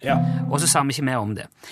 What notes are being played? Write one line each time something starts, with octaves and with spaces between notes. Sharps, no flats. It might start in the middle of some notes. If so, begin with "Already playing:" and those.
C3 E3 B3 C4 F5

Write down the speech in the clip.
Ja. Og så sa vi ikke mer om det.